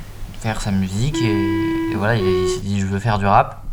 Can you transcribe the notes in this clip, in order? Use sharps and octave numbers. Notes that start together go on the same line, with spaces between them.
E4
F#4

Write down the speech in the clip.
faire sa musique et, et voilà, il, il s'est dit je veux faire du rap,